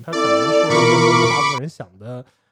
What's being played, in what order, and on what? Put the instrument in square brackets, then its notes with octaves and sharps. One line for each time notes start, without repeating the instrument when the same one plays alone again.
[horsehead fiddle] C4 A4 [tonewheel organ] E4 [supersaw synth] D5
[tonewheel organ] B2 E3 F4 [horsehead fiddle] A#4 [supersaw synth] B5 C#6 D6